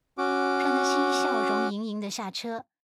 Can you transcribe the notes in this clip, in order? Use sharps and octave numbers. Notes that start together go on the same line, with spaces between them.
C#4 F#4 D6